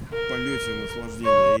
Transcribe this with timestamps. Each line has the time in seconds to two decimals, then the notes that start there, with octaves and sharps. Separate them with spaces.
0.13 A#4
1.24 C#5